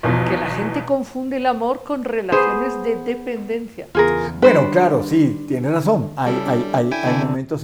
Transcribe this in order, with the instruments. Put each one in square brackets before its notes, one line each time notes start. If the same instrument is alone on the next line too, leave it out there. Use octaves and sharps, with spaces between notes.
[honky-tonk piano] B1 E2 B2 F3
[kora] B3 G#4 C5
[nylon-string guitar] E2 C#3 [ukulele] F4 G#4 A#4
[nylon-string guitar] G3 D4 G5 [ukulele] B4 C5
[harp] C#3 E4 A4 [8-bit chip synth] G3
[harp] D4
[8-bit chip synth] E4 G5 G#5
[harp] E2 D3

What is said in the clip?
que la gente confunde el amor con relaciones de dependencia. Bueno, claro, sí, tiene razón. Hay, hay, hay, hay momentos